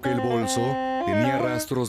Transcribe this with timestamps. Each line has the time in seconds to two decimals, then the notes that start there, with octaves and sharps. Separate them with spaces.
0.05 C#4
0.18 C4
0.30 A#3
0.43 C4
1.02 F4
1.13 D#4
1.24 C#4
1.40 F4
1.44 D#4